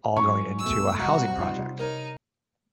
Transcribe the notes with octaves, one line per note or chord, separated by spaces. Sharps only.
G#2 F#3 C#4 C#6
B2 A3 E6
C3 G3 G#3 F#4 A#5
D#4 F4
D#4 A#4 C#5